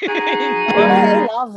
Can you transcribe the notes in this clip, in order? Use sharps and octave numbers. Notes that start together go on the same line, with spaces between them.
D#4 F#4 G#4
G3 G#3 A#3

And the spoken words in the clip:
hindi. Oh, I love